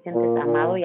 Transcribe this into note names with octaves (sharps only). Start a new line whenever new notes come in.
A#2
A#2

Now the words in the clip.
sientes amado y